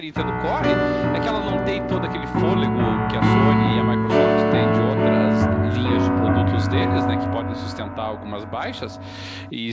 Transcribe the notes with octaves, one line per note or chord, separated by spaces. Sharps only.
B1
B2 G3 D4
B1
B2 G3 D4
B1
A2 F#3
B1
A2 F#3
A2
F#3 A3 D4
A2
F#3 A3 D4
G1
F#2 F#3 B3
G1
F#2 F#3 B3